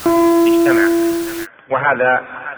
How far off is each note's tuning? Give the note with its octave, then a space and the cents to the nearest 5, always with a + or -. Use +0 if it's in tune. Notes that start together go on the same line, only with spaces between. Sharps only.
E4 +40